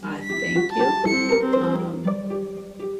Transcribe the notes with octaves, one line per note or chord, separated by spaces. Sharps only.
B6
A5
C4 C#7
C4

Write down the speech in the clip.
I thank you. Um,